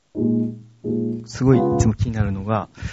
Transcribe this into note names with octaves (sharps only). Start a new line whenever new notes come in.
A#2 G#3 D#4
A#2 F3 G#3 D#4 G#4
C#3 G#3 B3 F4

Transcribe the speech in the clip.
すごいいつも気になるのが、